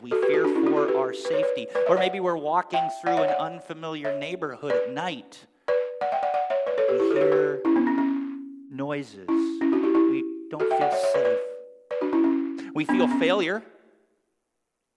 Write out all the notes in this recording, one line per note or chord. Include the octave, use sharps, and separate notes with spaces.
F#4 A4
G4 B4
F#4 A4
D4 F#4
C#4 E4
D4 F#4
F#4 A4
G4 B4
B4
C#5
B4 D5
B4 D5
C#5 E5
D5 F#5
E5 G5
D5 F#5
C#5 E5
D5 F#5
C#5 E5
B4 D5
B4 D5
D5 F#5
E5 G5
D5 F#5
D5 F#5
C#5 E5
B4 D5
A4 C#5
G4 B4
E4 G4
F#4 A4
C#5
G4 B4
G4 B4
C#4 E4
B3 D4
C#4
C#4
C#4 E4
C#4 E4
D4 F#4
E4 G4
E4 G4
F#4 A4
E5 G5
D5 F#5
C#5 E5
C#5 E5
B4 D5
B4 D5
B4 D5
D4 F#4
C#4 E4
C#4
B3 D4
B3
C#4